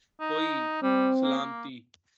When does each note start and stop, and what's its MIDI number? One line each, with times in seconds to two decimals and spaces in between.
0.21 0.81 63
0.83 1.10 55
0.83 1.38 60
1.23 1.65 58